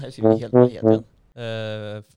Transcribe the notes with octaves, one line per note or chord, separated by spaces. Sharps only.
A2
B2
A2